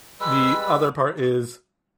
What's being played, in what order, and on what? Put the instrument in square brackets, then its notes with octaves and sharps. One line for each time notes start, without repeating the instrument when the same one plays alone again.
[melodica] G3 G#3 B4 [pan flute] E6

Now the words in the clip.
the other part is.